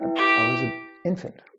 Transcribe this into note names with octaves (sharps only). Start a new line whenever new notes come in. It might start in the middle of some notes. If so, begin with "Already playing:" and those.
Already playing: E4 B4 E5 G5
G4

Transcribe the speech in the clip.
I, I was an infant,